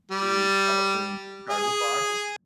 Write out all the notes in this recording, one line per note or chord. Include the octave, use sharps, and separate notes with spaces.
G3
G#4